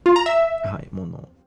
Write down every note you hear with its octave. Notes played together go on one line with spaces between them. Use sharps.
F4
A#5
E5